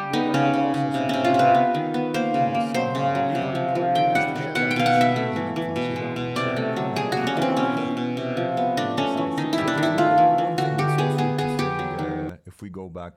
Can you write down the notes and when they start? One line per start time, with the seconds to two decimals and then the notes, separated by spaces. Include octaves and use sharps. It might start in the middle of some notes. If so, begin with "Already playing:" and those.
Already playing: G3 G4
0.13 B3 D#4
0.34 C#3 C#4
0.53 C#3
0.74 C#3
0.94 C3
1.09 C3 C#4
1.25 F4
1.34 C3 B4
1.55 B3
1.74 D#3
1.94 B3
2.14 A#3 C5
2.34 C#3
2.55 A#3
2.74 F#3 C5
2.95 C#3
3.15 F#3
3.35 C3
3.55 F3
3.75 F3
3.95 D#3 G5
4.15 G3 F#5
4.35 D#3
4.55 B2 F#5
4.71 G5
4.76 B2 F5
4.86 F#5
4.96 B3
5.01 E5
5.16 A3
5.36 E3
5.56 E3
5.76 B2
5.96 G#3
6.16 B2
6.36 C3 D5
6.56 A3
6.76 F#3
6.96 G3 G#4
7.12 A#3 F#4
7.27 C#4
7.37 E3 C4
7.57 B2 C#4
7.77 B2
7.97 B2
8.17 C3
8.37 F3
8.57 B3
8.77 A3 D4
8.97 A3 C#4
9.17 E3
9.38 D#3 D#4
9.53 E4
9.58 G3
9.68 D4
9.78 D#3
9.83 E4
9.98 A3 F4
10.18 E3
10.38 E3
10.58 D3 F#4
10.78 D3 G4
10.98 B3 G#4
11.18 B3 G#4
11.38 B3 G#4
11.59 B3 G4
11.79 F#3
11.99 D#3